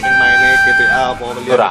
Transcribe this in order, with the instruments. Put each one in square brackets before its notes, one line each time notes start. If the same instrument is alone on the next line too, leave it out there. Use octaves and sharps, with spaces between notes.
[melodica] G5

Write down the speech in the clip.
sing maine GTA apa Ora.